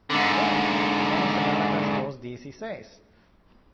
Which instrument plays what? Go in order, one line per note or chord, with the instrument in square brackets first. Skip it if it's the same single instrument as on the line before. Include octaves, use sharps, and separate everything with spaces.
[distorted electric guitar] G#2 D3